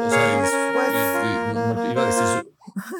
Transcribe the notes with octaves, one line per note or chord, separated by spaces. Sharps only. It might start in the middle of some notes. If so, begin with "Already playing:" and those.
Already playing: A#3
G#4 C#5 F5
C#4
A#4
C#4
C#4
C#4
F4
A#3
A#3
A#3
A#3 C5
F4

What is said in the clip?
o sea, y, pues no, iba a decir su,